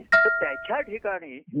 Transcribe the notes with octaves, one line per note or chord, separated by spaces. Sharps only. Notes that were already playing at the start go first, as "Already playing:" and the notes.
E5 F6 A#6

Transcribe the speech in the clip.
तर त्याच्या ठिकाणी.